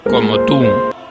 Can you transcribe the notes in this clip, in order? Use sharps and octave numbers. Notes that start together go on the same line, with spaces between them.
A#2 G#3 A#4
C5
C5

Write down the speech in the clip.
como tú